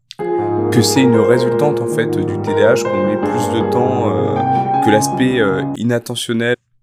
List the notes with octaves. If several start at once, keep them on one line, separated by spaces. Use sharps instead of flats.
F3 G#4
G#2
A#3
G3 G#4
A#2 A#4
A#3 C5
G#3 A#4
A#2
A#2
D#3
G#2
G3
G#3 A#4
A#2
A#2 C5
G3
G2 G#4
A#3
G3 G#4
G#2
A#3
C3 G#4
C2 G5
G3 G5
C#3 G#5
C#2
G3
C#3
C#2